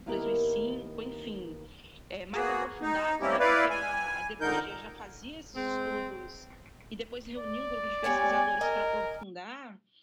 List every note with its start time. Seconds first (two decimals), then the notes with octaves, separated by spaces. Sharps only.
0.06 D#2 A#3 B3 E4 G4 A#4
2.35 A#3 B3 F#4 G#4
2.82 D#4
3.21 G3 A#3 C4 C#4 E4 G4
3.40 E4 B4 D5 F5
3.70 G#5
4.41 F2 D3 D#4 A#4 G6
5.54 G#3 C4
7.37 D5
8.04 G3 B3 C#4 G#5
8.61 A#4 D#5